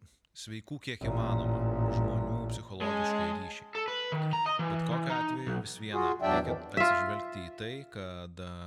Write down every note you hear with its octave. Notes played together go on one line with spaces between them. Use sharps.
A1 A#2
G#3 C#4 G#4 G#5 A5
A4
B4
D#3
A#5
D#5
E3
E3
D#4
B1
F4 F#4 G#4
E2 F#3 D4 D5 E5 G5
F2 G#2 D#3 E3
F4 E5